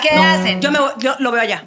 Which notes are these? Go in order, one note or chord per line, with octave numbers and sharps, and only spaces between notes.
F#3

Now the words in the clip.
¿Qué No, hacen? Yo, me, voy- yo lo veo allá.